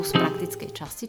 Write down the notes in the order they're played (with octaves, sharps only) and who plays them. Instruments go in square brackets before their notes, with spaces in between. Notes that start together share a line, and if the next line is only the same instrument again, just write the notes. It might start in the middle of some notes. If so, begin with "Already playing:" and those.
Already playing: [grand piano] G4
G#4
[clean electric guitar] F3 C4 D#4 [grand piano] G4